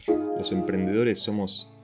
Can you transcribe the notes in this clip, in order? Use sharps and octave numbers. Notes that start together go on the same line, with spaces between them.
D#4 F4 G#4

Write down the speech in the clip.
los emprendedores somos